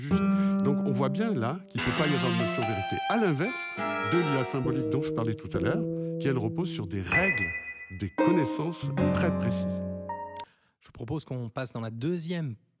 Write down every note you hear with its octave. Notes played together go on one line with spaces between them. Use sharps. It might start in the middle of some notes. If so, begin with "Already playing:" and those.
G3
E2
F3
E5
G5
F4 D7
G#3 D4 G#4 A#4 E5 G5 G#5
C4 F#4 G4 A#5
D#3
E3
B6 D#7
D#4 C5 C6
C#3
F#2 F#3 G#3 C4 D4
A#5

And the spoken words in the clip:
justes. Donc on voit bien là qu'il ne peut pas y avoir de notion vérité. À l'inverse de l'IA symbolique dont je parlais tout à l'heure, qui elle repose sur des règles, des connaissances très précises. Je vous propose qu'on passe dans la deuxième,